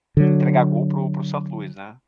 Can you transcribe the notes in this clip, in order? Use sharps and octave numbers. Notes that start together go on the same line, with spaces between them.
D3 F#3